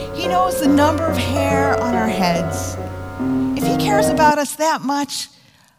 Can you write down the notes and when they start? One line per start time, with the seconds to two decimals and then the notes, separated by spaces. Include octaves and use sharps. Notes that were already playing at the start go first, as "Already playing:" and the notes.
Already playing: F#2 D3 C#5
0.23 F#3 C5
0.66 F#2
0.80 D5
1.08 F#2
1.36 E5
1.50 D3
1.65 E5
1.93 F#3 F#5
2.21 E5
2.35 F#2
2.49 F#5
2.78 F#3
3.19 C3
3.62 D#3 F5
3.91 D#5
4.04 E2